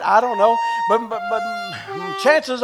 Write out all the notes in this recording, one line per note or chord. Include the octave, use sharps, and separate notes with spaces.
A#5
F5
G4